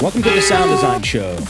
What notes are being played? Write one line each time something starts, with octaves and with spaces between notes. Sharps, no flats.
G3 G#4
F#4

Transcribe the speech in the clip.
Welcome to the Sound Design Show.